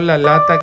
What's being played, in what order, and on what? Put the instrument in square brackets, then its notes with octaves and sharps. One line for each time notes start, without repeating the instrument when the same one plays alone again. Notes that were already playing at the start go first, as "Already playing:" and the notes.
[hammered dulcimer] D5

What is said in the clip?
la lata